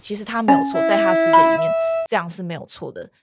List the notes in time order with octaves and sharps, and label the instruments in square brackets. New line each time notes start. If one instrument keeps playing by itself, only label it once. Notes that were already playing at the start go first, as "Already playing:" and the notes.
[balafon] C#4
[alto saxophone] E4
[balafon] B5
[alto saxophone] E5